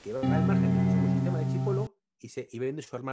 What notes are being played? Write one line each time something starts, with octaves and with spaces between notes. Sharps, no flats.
F#2 C3 C4